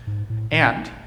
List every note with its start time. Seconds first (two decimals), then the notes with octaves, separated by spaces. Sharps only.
0.07 G#2
0.30 A2
0.52 A#2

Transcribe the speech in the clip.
and